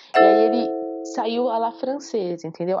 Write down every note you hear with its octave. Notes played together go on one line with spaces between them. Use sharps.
E4 A4 C5 E5 F#5